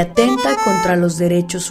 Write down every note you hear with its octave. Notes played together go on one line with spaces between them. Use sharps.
D5
G4
B4
G#4
A4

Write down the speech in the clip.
atenta contra los derechos